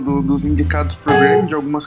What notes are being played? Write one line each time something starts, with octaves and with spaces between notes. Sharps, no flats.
A1 E3 F#3
E2
A2 C3 F#3 G#4 A4 F#5